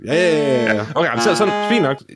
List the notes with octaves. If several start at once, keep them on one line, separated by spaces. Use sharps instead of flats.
A3
A#2
G#3